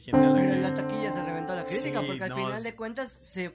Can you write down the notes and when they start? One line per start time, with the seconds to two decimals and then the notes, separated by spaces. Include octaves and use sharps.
0.13 D3 C4